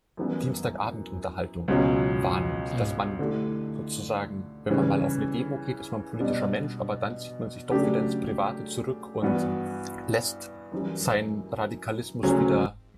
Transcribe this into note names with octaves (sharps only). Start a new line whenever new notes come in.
F#2 E3 G3 B3
C#2 B2 F#3 C#4
D3 A3 E4 G4
C#3 E3 G3 C#4
B2 G3 D4
C#3 F#3 A3 D4 G4
G2 E3 B3 F#4
F#2 E3 G3
D2 C#3 F#3 C#4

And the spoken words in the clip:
Dienstagabendunterhaltung wahrnimmt, mhm. dass man sozusagen, wenn man mal auf eine Demo geht, ist man politischer Mensch, aber dann zieht man sich doch wieder ins Private zurück und lässt seinen Radikalismus wieder,